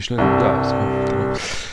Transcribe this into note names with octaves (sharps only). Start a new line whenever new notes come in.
C2 G2 C3